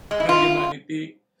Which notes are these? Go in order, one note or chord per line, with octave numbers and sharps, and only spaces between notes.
G#3
E4
F4